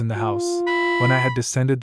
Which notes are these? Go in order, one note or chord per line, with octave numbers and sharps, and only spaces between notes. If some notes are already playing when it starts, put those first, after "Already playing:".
F4
B5